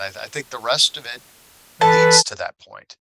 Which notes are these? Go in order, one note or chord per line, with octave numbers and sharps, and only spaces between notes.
E3 A4 B4 A5